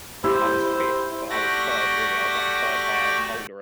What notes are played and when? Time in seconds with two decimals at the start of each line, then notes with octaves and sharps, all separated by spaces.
0.24 E4 G4 C5
0.65 C5
1.30 A3 F#4 G4 D5 A#6